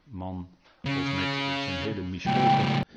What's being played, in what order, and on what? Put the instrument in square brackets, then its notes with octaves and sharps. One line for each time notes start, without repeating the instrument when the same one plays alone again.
[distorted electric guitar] C#3
[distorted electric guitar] C#2 A2 [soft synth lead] G5